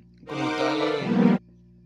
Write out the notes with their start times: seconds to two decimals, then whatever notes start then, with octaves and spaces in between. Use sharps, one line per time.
0.25 D#4 A#4 C5 F#5 D6
0.65 A4 B4 D5 E5 F5
0.97 D#3 F3 G3 A#3 B3